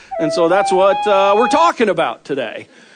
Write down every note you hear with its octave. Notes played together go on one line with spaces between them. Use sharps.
G5
E5
G5
G#5